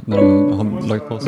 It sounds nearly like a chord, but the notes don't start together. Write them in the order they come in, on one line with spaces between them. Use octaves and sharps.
B4 C#5 D4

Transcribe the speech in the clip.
när de har lagt på sig?